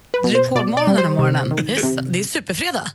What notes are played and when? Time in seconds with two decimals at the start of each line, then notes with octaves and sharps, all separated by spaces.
0.14 B4
0.24 B2
0.35 C5
0.55 B2 D5
0.77 D5
0.87 G3
0.98 C5
1.19 C3
1.51 D#3
1.83 C3